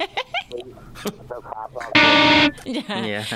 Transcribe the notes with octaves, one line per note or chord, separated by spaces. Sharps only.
D4 D#4